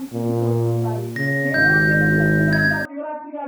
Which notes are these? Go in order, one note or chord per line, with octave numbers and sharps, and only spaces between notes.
A#2
C#3 A#6
G#1 G6
G#6